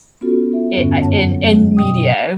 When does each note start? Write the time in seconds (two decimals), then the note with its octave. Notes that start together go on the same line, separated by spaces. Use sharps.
0.21 B3 C#4 F4 F#4 A4
0.51 B3 F4 A4 E5
0.75 E2 G2 D3 G3 B3 C#4
0.98 F#2 C#5 F#5 A5
1.30 F#3
1.77 B2 D#5 G5 D#6